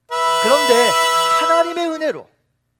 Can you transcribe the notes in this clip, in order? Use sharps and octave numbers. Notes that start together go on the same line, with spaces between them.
B4 E5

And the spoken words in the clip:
그런데 하나님의 은혜로